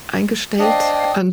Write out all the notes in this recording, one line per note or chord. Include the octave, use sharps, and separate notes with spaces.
D4 C5 D#5 F5 G5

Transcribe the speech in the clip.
eingestellt an